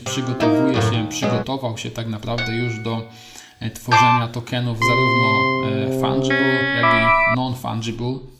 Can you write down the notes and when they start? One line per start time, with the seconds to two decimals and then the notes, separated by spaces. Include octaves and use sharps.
0.06 C3
0.40 A#3 D#4 E4
0.74 F#2 A2 A#3
0.93 D#2
1.23 B2 F#3 G#3
2.38 F#5
3.92 A5 C6 D6 G6
4.82 C3 C6
6.30 C#4
6.83 E5 B5 D6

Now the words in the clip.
przygotowuje się, przygotował się tak naprawdę już do tworzenia tokenów zarówno fungible, jak i non-fungible,